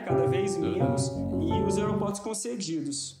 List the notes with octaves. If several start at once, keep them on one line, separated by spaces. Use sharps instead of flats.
C#3 G4
C#3
F3
F#2
C#3
C#3
F#1
F#2
D2 A4
G3
D2